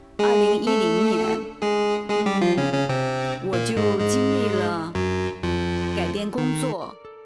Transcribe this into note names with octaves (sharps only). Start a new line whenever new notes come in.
G#3 G#4
A3 A4
G#3 G#4
G#3 G#4
G3 G4
F3 F4
C#3 C#4
C#3 C#4
C3 C4
A#2 A#3
G#2 G#3
G#2 G#3
F#2 F#3
F2 F3
D#3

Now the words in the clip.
二零一零年，嗯，我就经历了改变工作、